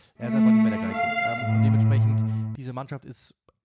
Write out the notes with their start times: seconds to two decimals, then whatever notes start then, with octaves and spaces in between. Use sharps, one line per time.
0.22 A3
0.93 F5
1.42 A2